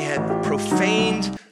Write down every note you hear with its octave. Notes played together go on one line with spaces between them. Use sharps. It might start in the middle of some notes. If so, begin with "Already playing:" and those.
Already playing: E4 F#4
A1
F4 G4
G#2
F#3 D#4
C2